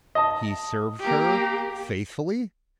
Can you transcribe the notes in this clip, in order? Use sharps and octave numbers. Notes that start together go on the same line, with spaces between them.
D#5 A5
A#3 G4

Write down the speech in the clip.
he serves her faithfully.